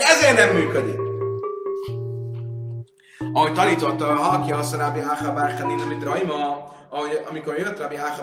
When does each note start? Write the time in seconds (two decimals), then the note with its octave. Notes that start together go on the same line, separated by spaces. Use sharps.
0.10 B4
0.22 A2
0.32 A#4
0.49 G4
0.55 G#4
0.66 F#4
0.77 G4
0.99 G4
1.21 G4
1.43 G#4
1.66 G4
1.88 A#2
3.21 B2 D#4
3.43 D#4
3.65 E4
3.87 D#4
4.10 D4
4.30 C#3 D4
4.42 C3
4.54 B2
4.98 C#4
5.20 A#2 D4
5.43 F#4
5.65 F4
5.86 D4
6.09 F#4